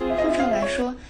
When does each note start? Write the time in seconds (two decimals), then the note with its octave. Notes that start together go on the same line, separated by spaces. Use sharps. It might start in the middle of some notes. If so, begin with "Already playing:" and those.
Already playing: C4 F4 G#4
0.10 E5
0.18 D#5
0.29 E5
0.40 F5
0.51 E5
0.62 C#5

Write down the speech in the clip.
通常来说，